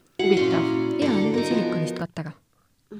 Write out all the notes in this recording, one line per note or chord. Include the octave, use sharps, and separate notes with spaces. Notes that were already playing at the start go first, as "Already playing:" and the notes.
E4 F#4 F#5
A#2 C#4 C6
E4 D5 A#5
D3 A#3 A4
D#4 A#4
F3 B3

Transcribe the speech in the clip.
huvitav. jaa, need on silikonist kattega mm.